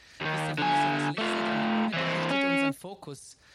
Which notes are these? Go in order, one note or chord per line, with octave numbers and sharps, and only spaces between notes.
D#2 D#3
D3 G#5
A3 F4
E3 C4
C#4